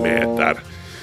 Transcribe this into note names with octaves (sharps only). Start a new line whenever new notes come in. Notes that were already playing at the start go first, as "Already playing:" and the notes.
Already playing: A#2